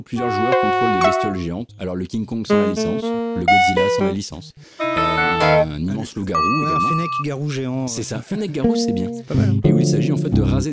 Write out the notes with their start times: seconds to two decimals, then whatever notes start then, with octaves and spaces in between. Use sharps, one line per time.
0.18 F#4
0.52 C5
1.01 E5 C#6
2.50 G#3
2.77 A3
3.02 A#3
3.48 F#5
3.77 B4
4.01 G3
4.79 D#4 E4 D#5
4.98 A4
5.16 D3 F#5
5.40 D#3 B4 E5 F5
6.35 D6
8.64 A#3
9.34 G#2 C3
9.64 D3 F3 F#3 A3
10.32 C2 G2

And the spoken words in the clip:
plusieurs joueurs contrôlent des bestioles géantes. Alors le King Kong sans la licence, le Godzilla sans la licence, un immense loup-garou Ouais, un fennec garou géant. C'est ça, Fennec Garou, c'est bien. Pas mal. hein. Et où il s'agit en fait de raser